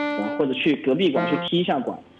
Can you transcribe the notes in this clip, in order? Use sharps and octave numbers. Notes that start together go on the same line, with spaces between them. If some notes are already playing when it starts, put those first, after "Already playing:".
Already playing: D4
F3